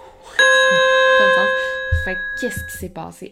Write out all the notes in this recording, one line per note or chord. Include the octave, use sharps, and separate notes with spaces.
C5 G#6